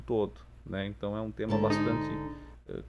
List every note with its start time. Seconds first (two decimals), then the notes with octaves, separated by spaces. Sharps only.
1.49 G#2 D3 A5
1.70 D#4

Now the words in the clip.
todo. Né? Então é um tema bastante uh,